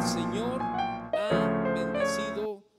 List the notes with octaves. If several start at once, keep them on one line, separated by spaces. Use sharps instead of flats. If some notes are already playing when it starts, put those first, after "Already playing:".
Already playing: B1 A#2 F3 G5
G#5
F#5
G5
D#5
D2 C#3 F3 A3 C#5
C5
D5
C#5